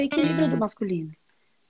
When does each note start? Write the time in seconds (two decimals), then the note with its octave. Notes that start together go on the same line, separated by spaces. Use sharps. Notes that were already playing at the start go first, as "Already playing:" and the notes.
0.12 D4
0.18 C#4
0.24 E3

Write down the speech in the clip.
equilíbrio do masculino.